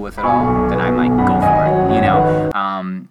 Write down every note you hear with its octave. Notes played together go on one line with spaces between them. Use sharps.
B5
B2 G#5 C#6
B1
B1
B3
B2
B1
F#2 F#5 B5
G#1
D#5 G#5
G#1
F#3 C#5 F#5
F#2
C#5 F#5
G#1
F#5
D#3 B4 D#5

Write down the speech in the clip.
with it all then i'm like go for it you know? Um,